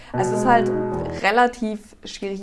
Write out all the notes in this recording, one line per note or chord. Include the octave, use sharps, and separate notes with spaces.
B2
G#3
F#4
D#4
E2